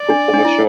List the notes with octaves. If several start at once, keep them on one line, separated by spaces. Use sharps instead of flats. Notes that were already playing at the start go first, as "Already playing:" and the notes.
Already playing: D5
D4
D4
E4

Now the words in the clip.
copromotion